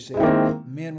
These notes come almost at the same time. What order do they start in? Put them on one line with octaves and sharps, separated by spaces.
G#3 E4 D#3 A#3 C4